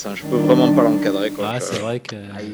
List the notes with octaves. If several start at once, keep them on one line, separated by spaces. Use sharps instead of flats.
D#3 G3 D4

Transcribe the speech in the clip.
hein. Je peux vraiment pas l'encadrer. Quoi. Ah, je, c'est vrai que.